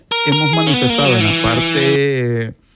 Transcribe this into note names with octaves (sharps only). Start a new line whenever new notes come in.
A#4
A#4
G#4
C#4
B3
A#3
F#3
E3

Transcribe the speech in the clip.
hemos manifestado en la parte eh,